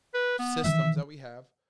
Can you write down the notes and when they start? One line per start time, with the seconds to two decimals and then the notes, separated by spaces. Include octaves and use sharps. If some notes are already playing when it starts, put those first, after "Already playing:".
0.14 B4
0.39 B3
0.64 D#3 E3 E5